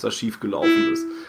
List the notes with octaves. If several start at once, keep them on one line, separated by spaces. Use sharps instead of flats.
E4